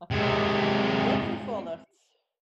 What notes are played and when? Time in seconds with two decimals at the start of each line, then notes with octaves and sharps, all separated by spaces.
0.11 C3 G#3